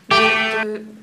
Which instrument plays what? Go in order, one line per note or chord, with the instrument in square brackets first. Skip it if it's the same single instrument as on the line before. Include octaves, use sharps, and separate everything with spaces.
[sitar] A3 [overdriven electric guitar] G4